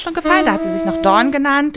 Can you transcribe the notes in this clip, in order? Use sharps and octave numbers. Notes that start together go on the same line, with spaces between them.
D#4
E4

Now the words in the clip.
schon gefallen. Da hat sie sich noch Dawn genannt